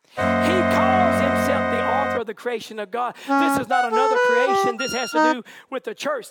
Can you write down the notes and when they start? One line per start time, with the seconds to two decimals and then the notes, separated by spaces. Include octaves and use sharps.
0.18 F#2 A#3 C5 D#5 E5 F#5
3.29 C#4
3.71 F#5
3.91 A4
4.14 B4
4.47 G4
4.79 F6
5.15 D#4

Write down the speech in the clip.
He calls himself the author of the creation of God. This is not another creation. This has to do with the church.